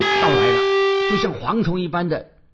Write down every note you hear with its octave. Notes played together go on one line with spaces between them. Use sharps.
G4 G#5